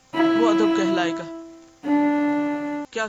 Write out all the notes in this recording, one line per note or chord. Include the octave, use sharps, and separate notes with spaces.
E4
D4